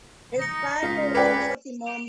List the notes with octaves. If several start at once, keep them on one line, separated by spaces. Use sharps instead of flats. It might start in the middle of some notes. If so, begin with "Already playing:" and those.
D#4 A#6 C#7
C#2 F4 B6 C#7
B4 D5 G5 G#5 D6 B6 C#7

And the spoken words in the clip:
Es parte del equipo Timón.